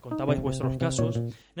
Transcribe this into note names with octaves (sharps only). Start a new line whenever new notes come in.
D#4
C3
C3
C3
C3
A#2 C#5
A#2